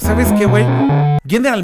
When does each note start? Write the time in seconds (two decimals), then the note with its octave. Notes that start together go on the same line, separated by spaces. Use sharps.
0.04 E2
0.25 G#3
0.47 B2
0.68 C#4
0.89 D3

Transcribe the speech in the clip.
¿sabes qué, güey? General